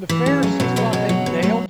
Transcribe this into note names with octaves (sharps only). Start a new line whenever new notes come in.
E3
C#3
F#3 A3
B2 A3
F#3 G#3 B3
B2 G#3
F#3
B2
F#3 A3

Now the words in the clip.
the Pharisees thought they'd nailed